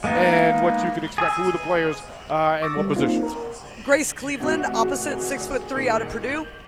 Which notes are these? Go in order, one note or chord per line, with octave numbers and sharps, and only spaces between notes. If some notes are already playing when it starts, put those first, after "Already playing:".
G#3 A#3 B3 D#4
G#4 G#5 E6
C#6 D6 E6 A6 A#6
G3
A#3 C4 D#4 F4
A#4
A1 C3 F#4
G#4
A#2 D#3 C#7
G6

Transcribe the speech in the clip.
and what you can expect. Who the players uh, and what positions? Grace Cleveland, opposite, six foot three out of Purdue.